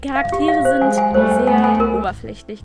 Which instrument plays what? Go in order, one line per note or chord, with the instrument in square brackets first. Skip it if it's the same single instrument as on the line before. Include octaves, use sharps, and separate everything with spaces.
[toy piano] F5
G4
F5
C5
[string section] F#3 G#3 [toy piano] G#5
[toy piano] G#5
[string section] G3 A3 [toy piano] C5
[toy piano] G#5
[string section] A3 B3 [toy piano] G#5
[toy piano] G#5
A#4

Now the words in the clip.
Charaktere sind sehr oberflächlich